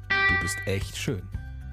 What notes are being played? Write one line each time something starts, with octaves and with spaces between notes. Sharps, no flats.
G4